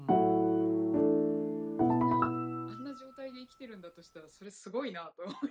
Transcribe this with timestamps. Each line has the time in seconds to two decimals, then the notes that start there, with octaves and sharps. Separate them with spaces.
0.09 A2 F#3 A3 E4 F#5
0.94 E3 A3 D4
1.79 B2 B3 E4 F#5
1.90 A5
2.01 B5
2.11 B5
2.22 E6